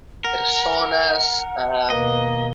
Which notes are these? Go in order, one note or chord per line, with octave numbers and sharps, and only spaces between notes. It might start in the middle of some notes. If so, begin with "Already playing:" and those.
A#4 F#5
D#2 B2 A#3 B4 D#5